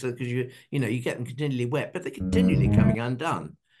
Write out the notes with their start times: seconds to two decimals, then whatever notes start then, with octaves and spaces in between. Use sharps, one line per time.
2.20 F#2
2.33 F#2
2.52 C2 D#3
2.66 G#2
2.77 F1 D3 G3 A3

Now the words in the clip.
So because you you know you get them continually wet, but they're continually coming undone,